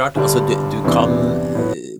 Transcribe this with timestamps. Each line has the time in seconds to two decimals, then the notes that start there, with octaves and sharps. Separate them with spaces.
0.16 G1 G2 D3 G3
0.85 E2 C3 E3 B3 D4
1.55 A2 F#3 B3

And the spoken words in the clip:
rart. Altså, du, du kan eh,